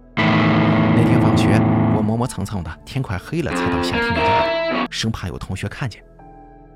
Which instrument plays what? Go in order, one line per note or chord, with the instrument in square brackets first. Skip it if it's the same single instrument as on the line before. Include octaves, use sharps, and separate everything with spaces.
[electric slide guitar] E2 A2 D#3 E4
[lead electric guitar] F2
A#3
E4 A#4
E4
B2 C#4